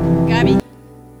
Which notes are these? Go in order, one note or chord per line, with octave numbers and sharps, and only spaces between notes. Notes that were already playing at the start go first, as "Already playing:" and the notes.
Already playing: F2 C3 E3
C3 G3